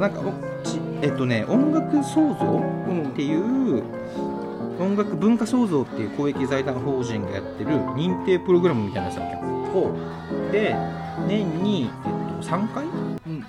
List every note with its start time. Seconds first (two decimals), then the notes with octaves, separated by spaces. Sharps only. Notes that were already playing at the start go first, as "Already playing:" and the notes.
Already playing: C#3 E3 A#3
0.20 C#3 C#5
0.43 C5
0.65 E3 A#3 A#4
0.86 A#4
1.02 C5
1.08 C3 C#5
1.30 C#5
1.53 E3 G3 C4 E5
1.75 F5
1.96 C3 G#5
2.18 G5
2.40 E3 G3 C4 G#5
2.62 C#5
2.84 A#2
3.28 F3 G#3 C#4
3.72 A#2 C#5
3.93 C5
4.15 F3 G#3 C#4
4.37 A#4
4.60 A#2 G4
5.03 G#3 C#4
5.48 A#2
5.91 G#3 C#4
6.35 F2 G#4
6.57 G4
6.78 C3 F3 C4 G#4
7.01 A#4
7.22 F2 C5
7.44 C#5
7.66 C3 F3 C4 E5
7.88 C6
8.10 F2 A#5
8.53 C3 F3
8.97 F2 G5
9.20 F5
9.42 C3 F3 G4
9.64 G#4
9.85 E2
10.30 E3 G#3 C#4
10.39 C5
10.48 C#5
10.56 E5
10.65 F5
10.72 E2 G5
11.17 E3 G#3 C#4
11.60 C3 A#5
12.04 E3 G#3 C4 G#5
12.48 C3 A#5
12.92 E3 G#3 C4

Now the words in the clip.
なんかおちえっとね音楽創造うん。っていう音楽文化創造っていう公益財団法人がやってる認定プログラムみたいなやつだわけよ。ほで 年に、えっと、3回？ううん。